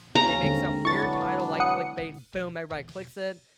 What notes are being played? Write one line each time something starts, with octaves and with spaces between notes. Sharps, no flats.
D#2 C#4 A#5
D3 G#3 C4
F#3 B3 D4 E4 C#6 A6
F#5 D#6 C#7